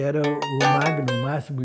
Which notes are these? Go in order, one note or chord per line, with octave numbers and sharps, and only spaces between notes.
D3
A#5
B3 C#4 D4 G4
G#3 F#4
C5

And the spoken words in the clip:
era o Magno, Máximo